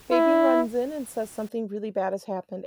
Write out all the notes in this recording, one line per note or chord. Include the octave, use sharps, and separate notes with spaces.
E4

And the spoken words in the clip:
Fabian runs in and says something really bad has happened.